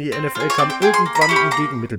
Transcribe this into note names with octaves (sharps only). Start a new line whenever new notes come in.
C4
F4 G#4
C#5
C4 D5
G5
F4 G#4 G5
C6
A#3
A#5
B5
C#4 E4 G4
B5
A#3 A#5